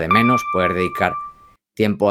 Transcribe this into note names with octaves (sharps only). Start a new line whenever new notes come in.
D6